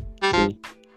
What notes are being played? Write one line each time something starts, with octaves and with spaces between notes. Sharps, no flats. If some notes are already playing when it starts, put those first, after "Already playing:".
G3
F3